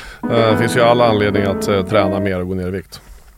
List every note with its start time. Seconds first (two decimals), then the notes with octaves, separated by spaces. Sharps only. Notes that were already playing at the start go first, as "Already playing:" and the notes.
0.23 G#3 B3
0.37 A3
0.50 E3 B3
0.80 C#3
1.07 E2
1.35 G#3 A3
1.63 F#2
1.91 F#2 D#4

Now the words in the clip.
eh, finns ju all anledning att eh, träna mer och gå ner i vikt.